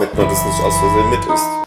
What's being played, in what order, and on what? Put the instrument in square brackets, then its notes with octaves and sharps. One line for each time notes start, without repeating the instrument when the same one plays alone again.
[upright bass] F#1 F#2 [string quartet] E3 E4
[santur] D#4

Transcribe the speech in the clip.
damit man das nicht aus Versehen mit isst.